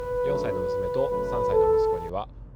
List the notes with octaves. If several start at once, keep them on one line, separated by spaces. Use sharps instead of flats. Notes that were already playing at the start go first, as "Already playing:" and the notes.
Already playing: B4
F#2 D3 F#3 A3
F#2 F#3 A3 B4
A4